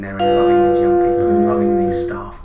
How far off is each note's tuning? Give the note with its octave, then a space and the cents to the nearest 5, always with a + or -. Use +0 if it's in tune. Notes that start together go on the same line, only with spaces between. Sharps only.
F4 +0 B4 -5 F5 +15